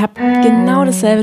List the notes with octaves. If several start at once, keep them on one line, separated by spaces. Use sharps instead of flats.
B3
F#3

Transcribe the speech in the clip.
habe genau dasselbe